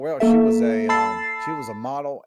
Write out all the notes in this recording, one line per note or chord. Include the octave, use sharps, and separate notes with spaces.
A#3 A4 E5
A5 B5 E6 A6 C7